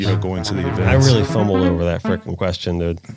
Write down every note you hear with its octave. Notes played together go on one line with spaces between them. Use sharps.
G#2
A2
G#2
C3
C#3
A2
G#2
E2
F#2
A2
C3
C#3
E3
F#3
C4
C#4
A3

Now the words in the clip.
you know, going to the event. I really fumbled over that freaking question, dude.